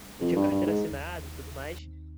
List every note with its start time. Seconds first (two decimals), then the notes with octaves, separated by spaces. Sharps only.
0.21 F2
0.36 G2
0.51 G2
0.66 G#2